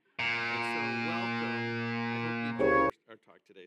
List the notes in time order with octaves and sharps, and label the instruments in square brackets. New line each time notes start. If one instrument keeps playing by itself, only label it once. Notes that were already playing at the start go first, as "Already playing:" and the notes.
[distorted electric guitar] A#2
[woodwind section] C2 C#3 C#5